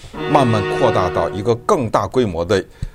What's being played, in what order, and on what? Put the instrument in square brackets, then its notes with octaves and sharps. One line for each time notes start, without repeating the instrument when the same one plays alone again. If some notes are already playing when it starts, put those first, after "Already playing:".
[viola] D#3 F#4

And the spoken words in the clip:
慢慢扩大到一个更大规模的